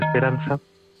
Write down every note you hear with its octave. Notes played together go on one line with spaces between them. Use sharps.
D#3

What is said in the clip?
esperanza